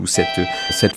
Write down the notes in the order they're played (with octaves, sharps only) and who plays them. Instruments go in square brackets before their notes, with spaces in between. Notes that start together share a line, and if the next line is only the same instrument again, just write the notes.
[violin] E5 G5
G6